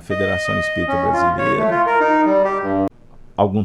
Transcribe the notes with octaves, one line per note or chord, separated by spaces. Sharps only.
D#5
D#5
C#4
F4
C#5
A3
F4
A#4
D#4
G3
G4
G2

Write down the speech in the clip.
Federação Espírita Brasileira algum